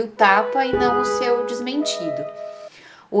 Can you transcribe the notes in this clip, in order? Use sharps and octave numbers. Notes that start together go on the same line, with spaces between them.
B4
G#4
D#5 E5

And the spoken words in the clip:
o tapa e não o seu desmentido. O